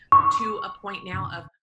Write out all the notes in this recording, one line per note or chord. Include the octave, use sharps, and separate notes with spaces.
C#6